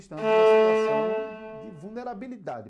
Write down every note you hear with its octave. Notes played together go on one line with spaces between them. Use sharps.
A3